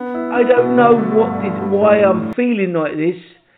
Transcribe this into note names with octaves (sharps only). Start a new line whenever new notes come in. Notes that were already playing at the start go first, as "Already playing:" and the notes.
Already playing: B3
E4
B3
B2
D3
A3
G2
G2
G3
A2
A2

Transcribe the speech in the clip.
I don't know what this, why I'm feeling like this.